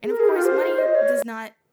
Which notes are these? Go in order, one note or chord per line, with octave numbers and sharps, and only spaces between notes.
G#4
A#4
G#4
G4
F4
C5
D#5
C#5